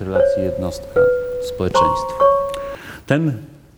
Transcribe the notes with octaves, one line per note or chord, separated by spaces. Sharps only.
C5 C#5
B4
C5 A#5 C6 C#6
C#5 C#6